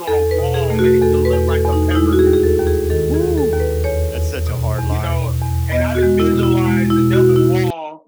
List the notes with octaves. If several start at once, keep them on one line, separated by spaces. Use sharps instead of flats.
E2 A4
B4
B2
G#4
A3
F#4
E2 A4
B4
E2
A4
E2
D#4
D#4
G#3 E4
F#4
G#4
D#2
G#4
A4
D#2
G#4
D#3 A4
G#4
D#2
A4
D#2
B4
E2 C#5
E2
B2
E2
B2
E2
B3 D#5
F#4
G#3
E4
B2
E4
G#3
E4
B2
F#4
B2
E4